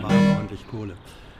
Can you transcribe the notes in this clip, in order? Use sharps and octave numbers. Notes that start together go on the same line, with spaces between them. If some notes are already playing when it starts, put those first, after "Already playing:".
D#3 G3